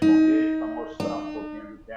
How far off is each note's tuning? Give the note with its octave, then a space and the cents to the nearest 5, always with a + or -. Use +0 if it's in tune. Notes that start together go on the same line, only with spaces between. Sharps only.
D#4 +25
D#4 -45